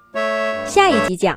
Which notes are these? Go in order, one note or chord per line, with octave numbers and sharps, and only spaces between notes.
A3 C#5 E5
G2
A3 C#5 E5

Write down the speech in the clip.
下一集讲。